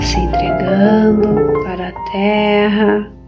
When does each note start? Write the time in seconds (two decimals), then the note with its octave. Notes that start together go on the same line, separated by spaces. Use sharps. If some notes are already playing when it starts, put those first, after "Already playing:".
Already playing: D3
0.14 E3 G#5
0.33 F5
0.39 D2
0.49 E5
0.61 C3
0.67 D5
0.85 F3 A4
1.08 F2
1.20 G#4
1.31 D3
1.37 A4
1.48 A4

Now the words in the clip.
se entregando para a terra,